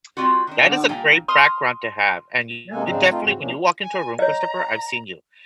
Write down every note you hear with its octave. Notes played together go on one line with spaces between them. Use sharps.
G3 C4 F4 F#4
D#3 D4
A#2 G3 G5 G#5 A#5
C6 D#6 F6
C3 G#3 A#3 A4 G#5
G#2 C#3 C4 D4 D#4
A3 C4 D#4 F4
E2 G#2 C#3 C4 F#4
C3 F3 A#3 C#4 D4
G#5
C#5 D#5 A#5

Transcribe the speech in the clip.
that is um, a great background to have. And you, yeah. you, definitely, when you walk into a room, Christopher, I've seen you.